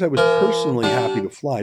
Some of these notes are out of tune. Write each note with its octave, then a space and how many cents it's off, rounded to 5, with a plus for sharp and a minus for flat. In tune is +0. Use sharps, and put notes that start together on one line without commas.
E3 +45 A#4 +0
G3 -30 D4 -20 F#5 -45